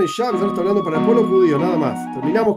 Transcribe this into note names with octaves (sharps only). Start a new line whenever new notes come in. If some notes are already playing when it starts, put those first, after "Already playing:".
Already playing: D#6
F3 G#3 B3 F#4 C#6
F3 G#3 B3 F#4
F3 B3 D#4 A#5
B5
A#5
F#5
G#5
F3 B3 D#4 A#5